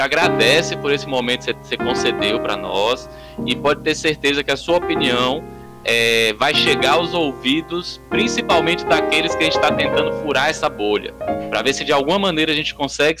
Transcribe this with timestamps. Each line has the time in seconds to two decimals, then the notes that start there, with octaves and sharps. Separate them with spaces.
0.22 C#3 G#3 D#4 G4
1.79 C#3 G3 A#3 F4
1.89 G4
1.98 F4
2.19 D#4 G4
3.38 C3 D#3 G3 A#3
4.68 F4
4.82 G4
4.95 C3 G3 A#3 F4 G#4
6.53 C3 F3 A#3 F4
6.66 G4
6.79 F4
8.11 D#3 G3 A#3 F4
8.51 F4 G#4
8.87 G#4
8.91 D#4 G4
9.30 C5
9.43 C#5
9.55 G#4 C5
9.70 C3 D#3 G#3 D#5
9.77 C#5
9.85 C5
9.92 A#4 C#5
11.21 D#5
11.27 D#3 G#3 C#5 F5